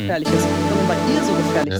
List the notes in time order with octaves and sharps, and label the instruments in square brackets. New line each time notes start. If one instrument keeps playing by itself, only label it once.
[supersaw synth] F#2 E3 A3 D4 A4